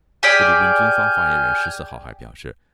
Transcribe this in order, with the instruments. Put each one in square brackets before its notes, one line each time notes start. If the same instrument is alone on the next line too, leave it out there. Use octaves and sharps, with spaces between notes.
[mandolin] G4 G#4 D5 [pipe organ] G#5 F6 G6